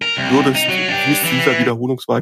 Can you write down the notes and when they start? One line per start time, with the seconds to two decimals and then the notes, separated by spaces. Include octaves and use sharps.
0.02 A#4
0.17 C2
0.55 D#4
0.69 F#3
0.88 D4 G4
1.24 E3